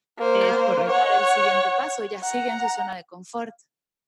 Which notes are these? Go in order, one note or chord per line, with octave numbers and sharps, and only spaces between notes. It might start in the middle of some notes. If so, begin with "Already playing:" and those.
A#3 C5
C#5 F#5
F#5 A#5